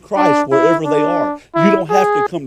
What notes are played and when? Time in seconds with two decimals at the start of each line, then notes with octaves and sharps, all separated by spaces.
0.17 D4
0.52 E4
0.85 D4
1.55 E4
1.90 G#4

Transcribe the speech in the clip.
Christ wherever they are. You don't have to come